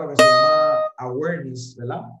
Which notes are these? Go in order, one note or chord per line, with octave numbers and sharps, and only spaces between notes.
D#5